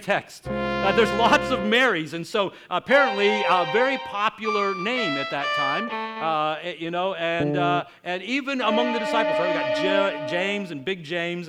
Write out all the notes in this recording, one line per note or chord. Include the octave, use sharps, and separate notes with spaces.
C2 G#3 F4 C5
C5 G5 A#5
D6
E5
D5
A3
D3
D4 D#5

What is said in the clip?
text. Uh, there's lots of Marys, and so apparently a very popular name at that time. Uh, eh, you know, and, uh, and even among the disciples, right? We got J- James and Big James